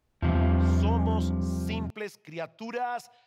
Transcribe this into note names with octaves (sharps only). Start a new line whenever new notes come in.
E2 G2 C3 F3